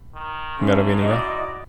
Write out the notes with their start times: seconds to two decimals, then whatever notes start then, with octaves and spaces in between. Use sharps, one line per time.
0.14 D#3
0.58 G#2 A3 C#4
1.01 E4 F#4 D5 D#5 D#6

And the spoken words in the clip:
Mehr oder weniger.